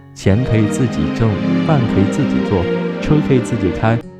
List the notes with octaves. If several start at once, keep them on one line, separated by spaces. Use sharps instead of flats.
G2 D#3 A#3 D#5
D3 G#3 C4
G#2 F3 G#3 C4 D5
G#2 G3 C4 A#4
G2 F3 A#3
G#2 G3 C4 D4
F2 D#3 A#3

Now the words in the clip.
钱可以自己挣，饭可以自己做，车可以自己开。